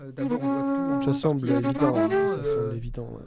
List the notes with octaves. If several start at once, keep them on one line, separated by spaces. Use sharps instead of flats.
C#4
B3
C#4
C#4
C#4
C#4
D4
E4
G4
A4